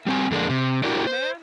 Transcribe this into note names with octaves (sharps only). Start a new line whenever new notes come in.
G3 C4 G#5
F2 D3 G#3 A#3 D4
C3
D4 E4 F#4 G4 A#4 D5
C5